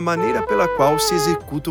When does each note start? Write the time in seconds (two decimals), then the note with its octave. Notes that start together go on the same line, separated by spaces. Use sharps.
0.17 A4
0.47 B4
0.78 A4
1.08 G#4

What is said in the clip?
maneira pela qual se executa